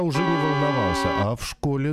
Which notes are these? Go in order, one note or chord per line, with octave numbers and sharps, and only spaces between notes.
C#4 G4 B5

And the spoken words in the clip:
уже не волновался. А в школе,